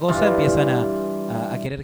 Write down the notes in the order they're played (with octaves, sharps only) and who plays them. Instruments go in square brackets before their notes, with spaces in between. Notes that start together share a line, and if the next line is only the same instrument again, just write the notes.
[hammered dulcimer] G2 E3 F4